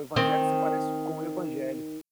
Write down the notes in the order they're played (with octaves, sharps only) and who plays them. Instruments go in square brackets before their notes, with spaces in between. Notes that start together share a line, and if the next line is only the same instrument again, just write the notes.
[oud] D#3 C4